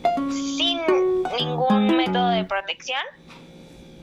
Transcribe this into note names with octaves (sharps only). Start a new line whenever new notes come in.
F5
C#4
F#4
F#5
D#2
G#3
E4
F#2